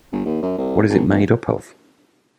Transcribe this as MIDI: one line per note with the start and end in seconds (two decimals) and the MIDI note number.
0.12 0.22 31
0.25 0.40 39
0.42 0.58 42
0.58 0.84 36
0.89 1.03 32
1.09 1.20 29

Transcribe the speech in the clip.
What is it made up of?